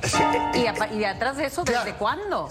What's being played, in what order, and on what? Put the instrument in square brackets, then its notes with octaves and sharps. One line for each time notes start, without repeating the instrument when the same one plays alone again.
[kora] D3 F5 F#5 [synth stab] D#5 A5 A#5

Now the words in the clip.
Sí, eh, Y, apa- y atrás de eso, ¿desde Claro, cuándo?